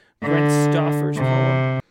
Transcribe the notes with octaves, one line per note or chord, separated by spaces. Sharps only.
D3
C3